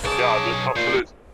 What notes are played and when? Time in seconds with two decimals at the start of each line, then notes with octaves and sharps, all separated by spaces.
0.05 B1 C#3 G#4 C#5 A5 D6
0.76 A#2 A3 D#4 C5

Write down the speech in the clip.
Ja, dat, absoluut.